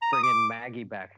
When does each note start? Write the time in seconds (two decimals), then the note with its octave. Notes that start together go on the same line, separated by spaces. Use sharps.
0.02 A#5
0.13 D#6
0.23 D6